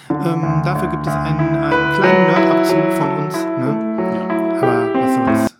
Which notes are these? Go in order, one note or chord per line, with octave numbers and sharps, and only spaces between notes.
D3
D2
D2
D2
E4
B4
F#3
E4
F#3
A4
E4
A3
F#3
E4
G4
C4
A2